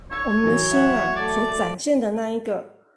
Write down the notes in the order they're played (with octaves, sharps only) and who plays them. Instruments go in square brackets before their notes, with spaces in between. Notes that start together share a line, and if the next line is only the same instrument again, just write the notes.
[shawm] C#5 [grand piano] E6 G#6
[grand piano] E3 F#3
[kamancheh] E5 F#5
[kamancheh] A3 [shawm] D5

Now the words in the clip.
我们的心啊所展现的那一个